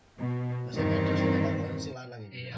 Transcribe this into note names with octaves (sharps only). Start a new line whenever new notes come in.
B2
E2 G2 D#3 C4